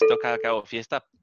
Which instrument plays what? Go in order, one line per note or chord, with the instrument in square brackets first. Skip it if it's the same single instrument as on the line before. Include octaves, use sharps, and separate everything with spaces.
[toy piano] A4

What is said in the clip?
Si toca hago fiesta,